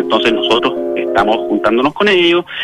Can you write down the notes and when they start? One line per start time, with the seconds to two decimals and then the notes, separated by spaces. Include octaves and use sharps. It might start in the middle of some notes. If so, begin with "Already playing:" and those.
Already playing: C4 F4 G#4
0.15 D#5
0.46 F5
0.69 C5
0.76 C4 F4 G#4 D5
1.08 D#5
1.38 F5